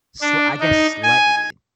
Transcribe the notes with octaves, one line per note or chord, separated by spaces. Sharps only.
D4
D#4
G#5